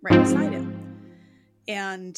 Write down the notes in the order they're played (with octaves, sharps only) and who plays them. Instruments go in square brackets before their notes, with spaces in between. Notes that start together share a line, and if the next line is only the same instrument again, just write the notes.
[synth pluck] G#2 F3 C4